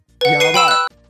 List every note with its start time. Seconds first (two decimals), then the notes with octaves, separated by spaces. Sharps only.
0.21 B4 F#5
0.40 B4 C7 D#7
0.54 G5 B5 E6 E7
0.68 E6 F#6